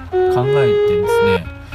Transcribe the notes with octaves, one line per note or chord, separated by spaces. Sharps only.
F#4
G#4
A#4